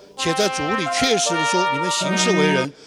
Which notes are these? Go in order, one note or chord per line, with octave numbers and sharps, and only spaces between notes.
C4
F5
A#4 D5
F#3 D#4